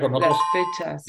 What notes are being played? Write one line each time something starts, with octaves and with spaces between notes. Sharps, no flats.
C6
A5
C6